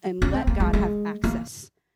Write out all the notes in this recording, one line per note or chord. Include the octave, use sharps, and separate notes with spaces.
C#4
C4
A#3
G#3
G#3
A#3